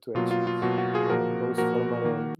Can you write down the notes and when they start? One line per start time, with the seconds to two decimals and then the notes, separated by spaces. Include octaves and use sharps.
0.15 B2 F#3 A#3 F4
0.31 F4
0.47 F4
0.62 B2 F#3 A#3 F#4
0.78 F#4
0.94 F4 G#4
1.09 A#2 F3 A#3 F#4 A#4
1.57 A#2 F3 A#3 F#4 A#4
2.04 D#3 A#3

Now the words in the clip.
to achieve, both formally and